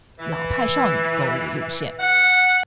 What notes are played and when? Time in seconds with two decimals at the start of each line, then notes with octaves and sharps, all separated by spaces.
0.19 E3
1.99 F#5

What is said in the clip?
《老派少女购物路线》。